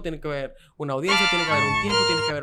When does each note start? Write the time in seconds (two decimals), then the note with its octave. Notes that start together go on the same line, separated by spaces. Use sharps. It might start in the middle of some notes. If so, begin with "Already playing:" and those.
1.08 F5 A5 B5 D6 F6
1.48 G#2 A5 C#6
1.89 A#4 C6 F6